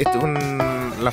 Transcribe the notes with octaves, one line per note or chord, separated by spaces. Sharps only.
F#4
F#4
E4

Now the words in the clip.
esto, la